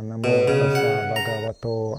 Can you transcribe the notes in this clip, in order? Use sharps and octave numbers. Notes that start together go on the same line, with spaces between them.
B2
C#3
F#5
A#5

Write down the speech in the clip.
Namo tassa bhagavato